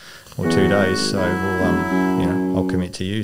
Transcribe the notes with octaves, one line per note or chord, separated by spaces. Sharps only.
E2 F#3 F#4
G#1
F#3 E4
E1
F#2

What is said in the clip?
or two days. So we'll, um, you know, I'll commit to you.